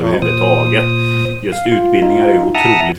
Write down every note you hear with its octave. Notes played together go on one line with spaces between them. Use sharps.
A#2 C5 D#6
F5
F4
D#4 F4
E5 F#5 A5 A#5 D#6